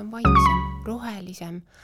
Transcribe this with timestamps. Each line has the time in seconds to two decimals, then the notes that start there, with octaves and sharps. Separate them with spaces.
0.25 C#2 C#3 F#3 D#6
0.35 C#6
0.46 B5